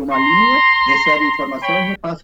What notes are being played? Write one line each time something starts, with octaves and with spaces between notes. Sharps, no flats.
A#5 C6
C#5 G5 B5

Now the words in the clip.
uma linha, recebe informação e repassa